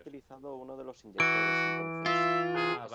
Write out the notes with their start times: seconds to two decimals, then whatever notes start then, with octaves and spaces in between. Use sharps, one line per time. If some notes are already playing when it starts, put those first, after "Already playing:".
1.20 E3 F#4 D7
2.06 F4 E5
2.56 G#4